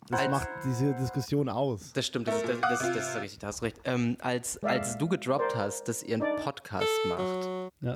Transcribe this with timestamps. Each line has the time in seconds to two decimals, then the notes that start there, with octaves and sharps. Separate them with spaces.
0.13 E4 C5 F#5 A#5
2.27 A3 A#4
2.44 A#2
2.63 F5 F#5 D6 D#6 F#6
2.80 C3 F4
4.63 G#3 D5 E5 F5
5.38 A#4 C5 D5
6.20 D4 D#4 D5
6.81 A4
7.18 F#3